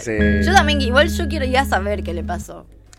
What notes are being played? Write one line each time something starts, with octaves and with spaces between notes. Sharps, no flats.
D#2 G#3 G#6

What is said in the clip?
Sí. Yo también, igual yo quiero ya saber qué le pasó.